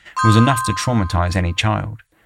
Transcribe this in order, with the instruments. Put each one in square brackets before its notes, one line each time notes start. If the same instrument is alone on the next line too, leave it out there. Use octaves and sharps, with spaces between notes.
[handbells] C6 D#6 G6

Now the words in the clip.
was enough to traumatize any child,